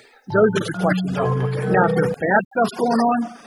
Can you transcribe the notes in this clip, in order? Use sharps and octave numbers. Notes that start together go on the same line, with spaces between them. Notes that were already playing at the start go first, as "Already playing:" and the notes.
A2
F#3
C3 A4
A4
E3 G3 A#4
B4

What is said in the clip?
Those are the questions I would look at. Now, if there's bad stuff going on,